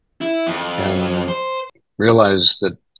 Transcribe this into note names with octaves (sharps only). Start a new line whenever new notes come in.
E4
F2
C5